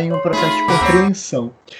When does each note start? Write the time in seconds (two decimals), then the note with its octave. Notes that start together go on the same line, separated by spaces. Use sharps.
0.10 C#5 C6
0.33 A3 D#4 F4 G#4 B5
0.68 C#3 A3 A#4 B4 F#5 A#5 D6
0.81 D#2 C4 C#5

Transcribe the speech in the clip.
em um processo de compreensão.